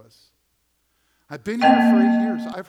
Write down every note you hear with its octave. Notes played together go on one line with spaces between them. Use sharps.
A#3 C4 D#5 G5